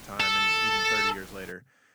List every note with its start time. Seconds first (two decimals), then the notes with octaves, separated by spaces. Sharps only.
0.20 A4